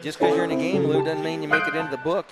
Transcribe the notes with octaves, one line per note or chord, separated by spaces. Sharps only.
C#4 E4 A4 D5 G#5
C4 E4
C#3 F#3 G#4 A4
G4 A5
F5 C6 D#6 F#6 G6 D7
A5